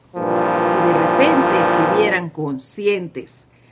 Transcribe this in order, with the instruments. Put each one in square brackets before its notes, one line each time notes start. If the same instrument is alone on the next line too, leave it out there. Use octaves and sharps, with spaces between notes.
[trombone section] G2 A#2 E3 F3